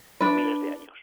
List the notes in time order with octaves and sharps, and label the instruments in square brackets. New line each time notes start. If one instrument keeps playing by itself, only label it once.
[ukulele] D4 B4